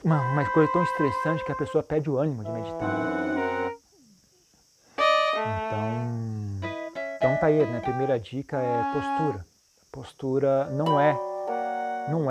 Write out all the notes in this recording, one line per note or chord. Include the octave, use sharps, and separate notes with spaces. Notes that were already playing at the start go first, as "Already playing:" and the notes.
C5 B5
E3 E5
F#2 C4 D#4 F#5
C#4 A#4
D5 D#5
A3
E4 B4 D#5
C#4 E5
D4 D#5 E5 G#5
E4 D#5
G4 G5
C#4 G#5
D5
F#3 G5 B5
A#3 A#4 C#5 F#5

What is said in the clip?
uma, uma, coisa tão estressante que a pessoa perde o ânimo de meditar. Né? Então, então tá aí, né? primeira dica é postura. Postura não é não